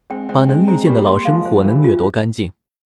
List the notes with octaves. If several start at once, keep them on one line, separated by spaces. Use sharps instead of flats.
G#3 C4 G5
G#3 C4 G5
G#3 C4 G5
G#3 C4 A#5
G3 A#3 G4
C6
F3 G#3 F5
C5
E3 G3 A#4
F4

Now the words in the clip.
把能遇见的老生火能掠夺干净。